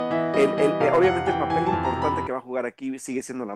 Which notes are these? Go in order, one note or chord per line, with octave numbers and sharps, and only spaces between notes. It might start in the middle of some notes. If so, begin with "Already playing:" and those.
Already playing: E3 B3 D#5
E3 E5
G3 D#5
E3 D#5
C3 F5
F2 F#5
E3 G5
E3 G#5
A5
F2
A#5
C3
B5